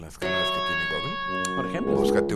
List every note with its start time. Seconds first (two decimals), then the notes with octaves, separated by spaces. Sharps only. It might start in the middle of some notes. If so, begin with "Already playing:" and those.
0.22 F#3 C#5 E5
1.29 F#2
1.83 C#2